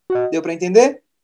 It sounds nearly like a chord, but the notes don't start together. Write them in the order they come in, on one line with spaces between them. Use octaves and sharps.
F#4 F#5 D#5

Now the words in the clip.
Deu para entender?